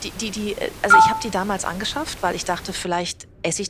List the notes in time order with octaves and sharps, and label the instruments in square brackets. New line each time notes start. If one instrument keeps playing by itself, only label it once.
[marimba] A5 E6 F6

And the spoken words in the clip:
Die, die, die, also ich habe die damals angeschafft, weil ich dachte, vielleicht esse ich